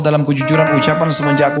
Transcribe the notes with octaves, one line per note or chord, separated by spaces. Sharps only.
D#4
D4
D#4
D4